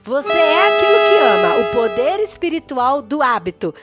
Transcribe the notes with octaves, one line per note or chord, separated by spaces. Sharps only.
G#4 E5